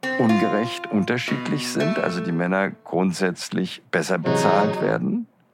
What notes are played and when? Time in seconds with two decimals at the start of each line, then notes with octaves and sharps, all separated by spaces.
0.03 C4
0.29 F4
1.28 B2
1.80 A3
4.25 A2 C3 E3 F#3 D#4 G#4